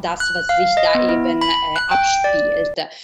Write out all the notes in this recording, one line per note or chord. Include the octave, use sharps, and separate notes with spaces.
F#6
F5
D#5
B3
E4
B5
F#6
G5
D5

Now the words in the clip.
das, was sich da eben äh, abspielt.